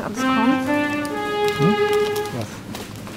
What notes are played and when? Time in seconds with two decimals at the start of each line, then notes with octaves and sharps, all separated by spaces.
0.20 C4
0.67 D4
1.12 G#4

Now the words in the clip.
alles kommt? Hm? Was?